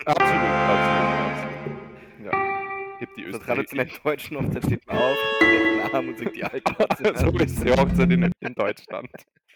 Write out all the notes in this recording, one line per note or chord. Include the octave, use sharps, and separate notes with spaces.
D2 G#3 A3 C4 F4 G4
G4
A4 C#5
E4 B6
F2 C3
A3 A#3
C#3 F3
C#3 F3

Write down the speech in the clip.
Absolut, absolut, absolut. Ja. Ich die Auf der Österreich traditionellen deutschen Hochzeit steht man auf, gibt den rechten Arm und singt die alten so ist die Hochzeit in, in Deutschland.